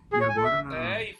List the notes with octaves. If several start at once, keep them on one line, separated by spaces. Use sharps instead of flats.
G#4
C#5
G#5
A4
E5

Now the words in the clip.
E agora na. É,